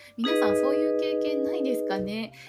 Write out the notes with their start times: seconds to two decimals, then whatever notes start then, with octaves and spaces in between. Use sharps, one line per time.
0.24 D#4 G#4 B4 D#5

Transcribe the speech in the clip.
皆さんそういう経験ないですかね？